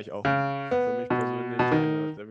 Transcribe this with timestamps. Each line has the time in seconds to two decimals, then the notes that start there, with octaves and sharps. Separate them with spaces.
0.25 C#3
0.71 B3
1.10 B2
1.59 B2
1.72 D#3